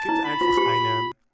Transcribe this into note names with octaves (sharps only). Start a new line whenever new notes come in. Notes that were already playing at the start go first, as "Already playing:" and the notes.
Already playing: A5
E4
B5
F4
G4